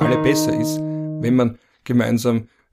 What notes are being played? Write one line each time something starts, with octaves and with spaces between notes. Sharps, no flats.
D#3 D#4